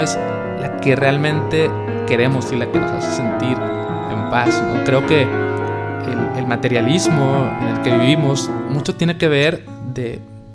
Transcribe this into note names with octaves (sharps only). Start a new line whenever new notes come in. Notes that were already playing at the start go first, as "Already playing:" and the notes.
Already playing: D#3 F#3 C#4 D5 E5 F5
A3 B4
F#3
C#4
F3 G4
G#2
G#2
A#3
F3
G#2
E3 F4
B3 E4
E4
A2 D#4
G#3 E4
E3
B3
D#3 F4
C#4
G#2
G#3 F#4
D#3
C#4
E3 G4
C#4
A2 E4
A3 F4
E3
C#4
F3 E4
C4
A#2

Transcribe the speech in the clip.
es la que realmente queremos y la que nos hace sentir en paz, ¿no? Creo que el, materialismo en el que vivimos mucho tiene que ver de,